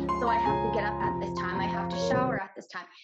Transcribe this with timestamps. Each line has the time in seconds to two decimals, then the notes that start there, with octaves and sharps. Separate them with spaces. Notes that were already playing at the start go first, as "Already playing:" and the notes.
Already playing: C#2 C#3 F3
0.09 C6
0.27 A#5
0.45 C#2 C#3 F3 G#5
1.00 F2 C3 F3 C4 A#5
1.37 C6
1.55 F2 C3 F3 C4 A#5
1.74 F5
1.92 C#5
2.01 A#4
2.11 C2 C3 D#3 F#3 C5